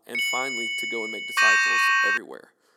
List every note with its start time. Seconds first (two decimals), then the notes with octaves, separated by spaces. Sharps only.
0.15 C#7 F#7
1.37 C#6 D6 G6 A#6 D#7 F#7